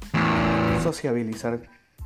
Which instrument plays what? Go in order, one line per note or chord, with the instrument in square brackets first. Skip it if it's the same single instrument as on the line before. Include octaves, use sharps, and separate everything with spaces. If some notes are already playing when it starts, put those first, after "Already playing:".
[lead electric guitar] E2 A2